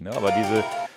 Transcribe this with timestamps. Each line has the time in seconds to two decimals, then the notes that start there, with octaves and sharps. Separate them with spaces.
0.12 B2 A4
0.27 F4 A#4 D5 F5
0.43 F#4 G4
0.56 E4 A#4
0.71 A3 F5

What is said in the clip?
Ne? Aber diese,